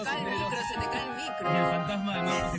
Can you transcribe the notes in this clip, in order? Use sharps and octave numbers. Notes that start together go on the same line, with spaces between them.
A#3 D#4 G4
A5 B5
G#5 A#5
A5
A#3 D#4 G4 F#5 G#5
G5 A5
F#5 G#5
D#5 F5
C4 F4 G#4 D#5 F5
F5 G5
C4 F4 G#4 E5 F#5
D#5 F5